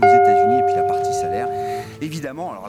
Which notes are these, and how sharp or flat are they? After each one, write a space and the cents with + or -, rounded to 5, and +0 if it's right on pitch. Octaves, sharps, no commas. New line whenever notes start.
G4 +15 F5 +45